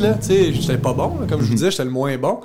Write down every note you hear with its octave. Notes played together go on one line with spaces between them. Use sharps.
A2 C#3 G#3 A#3
A1
A#2 C#3 E3 G#3
F2 D3
A2 A3